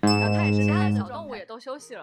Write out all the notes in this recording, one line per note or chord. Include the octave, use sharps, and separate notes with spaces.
G#2 E7